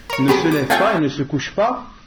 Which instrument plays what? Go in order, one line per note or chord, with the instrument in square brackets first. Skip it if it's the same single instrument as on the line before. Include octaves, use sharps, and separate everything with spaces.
[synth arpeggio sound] A#4 C#5
F#3 B3 G4 G#4
D6 D7
A3 C4 F4 G#4 C#5 G5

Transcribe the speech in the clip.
ne se lève pas et ne se couche pas